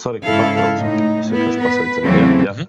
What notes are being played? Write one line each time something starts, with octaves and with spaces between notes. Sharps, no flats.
G#2 C#3 E4 A4 F5
A2 D#4
B3 E4
B4
E2 C#3 E3 F#3 A3 C4